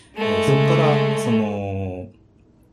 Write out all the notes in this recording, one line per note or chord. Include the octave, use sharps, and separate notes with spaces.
G#3 A3
C#3 G#4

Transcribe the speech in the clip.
えーそこから、その、